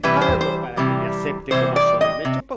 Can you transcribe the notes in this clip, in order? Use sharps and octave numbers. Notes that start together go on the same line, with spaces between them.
C3 E3 G3 B4
C5
C5
C3 E3 G3
C3 E3 G3 C5
D5
D#5
C3